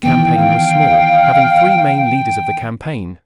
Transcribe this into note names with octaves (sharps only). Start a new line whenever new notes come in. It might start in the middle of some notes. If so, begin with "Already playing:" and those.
D#3 E3 B3 G5
F5